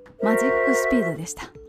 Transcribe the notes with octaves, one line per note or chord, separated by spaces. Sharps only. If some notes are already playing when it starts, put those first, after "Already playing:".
F#4 A#4 C5 E5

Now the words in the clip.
マジックスピードでした。